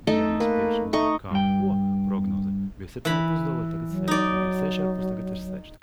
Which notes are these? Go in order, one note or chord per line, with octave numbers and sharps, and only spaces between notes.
A3 D#4 A4
A#3 B4
A3 D#4 D#5 C#6
G2 G5
E3 B5
F#3
D#4 D5